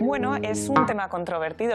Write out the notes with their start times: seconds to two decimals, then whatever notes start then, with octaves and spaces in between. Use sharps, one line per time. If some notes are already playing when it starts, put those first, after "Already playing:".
Already playing: G#3
0.20 G#2
0.51 D#4
0.76 D#3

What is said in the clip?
Bueno, es un tema controvertido.